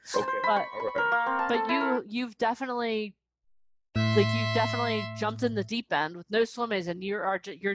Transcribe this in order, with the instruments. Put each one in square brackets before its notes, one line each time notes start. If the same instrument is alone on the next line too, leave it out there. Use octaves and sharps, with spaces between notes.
[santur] C5
C5
B5
C#6
B5
A#4
A#3
C4
A5
A4
E4
A#4
[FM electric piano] A2 [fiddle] E5 C6